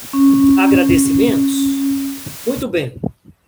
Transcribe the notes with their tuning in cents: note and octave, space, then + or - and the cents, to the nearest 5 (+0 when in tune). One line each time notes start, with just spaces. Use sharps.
C#4 -15